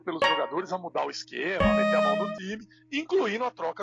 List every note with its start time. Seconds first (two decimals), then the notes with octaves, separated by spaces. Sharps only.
0.22 C#5 A#5
1.60 F3 G#3 C#5 D#5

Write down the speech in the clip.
pelos jogadores a mudar o esquema, a meter a mão no time, incluindo a troca